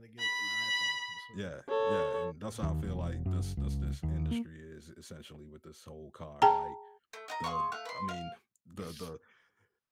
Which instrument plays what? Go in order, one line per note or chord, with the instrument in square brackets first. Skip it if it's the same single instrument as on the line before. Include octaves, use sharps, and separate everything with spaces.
[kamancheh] B5
[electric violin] A4 C#5
[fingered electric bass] D#2
E1
F#2
F#1
C#2
D#2
A#3
[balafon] G#4 G5 A5 A#5
[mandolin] A3
D#5 F#5 A#5
G#4 F5 C6 C#6
A3 F5 F#6
B4 C6
F5